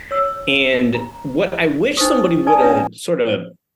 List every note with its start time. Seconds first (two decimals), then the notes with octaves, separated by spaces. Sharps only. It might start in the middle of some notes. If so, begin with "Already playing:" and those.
0.11 C#5 E6
0.95 A#5
1.97 D4 D#4 B4 C5 C#6 D#6
2.46 B4 D5 G#5 A5 D#6
2.60 C#4 D4 E4 B4 C#5 F5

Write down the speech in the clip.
And what I wish somebody would have sort of